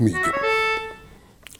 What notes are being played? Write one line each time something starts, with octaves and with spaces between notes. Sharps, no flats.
F#4
E5
C#5
A4